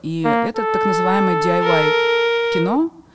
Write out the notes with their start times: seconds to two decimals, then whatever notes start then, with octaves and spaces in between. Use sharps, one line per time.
0.25 A#3
0.57 A4
1.64 A#4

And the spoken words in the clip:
И это так называемое DIY кино,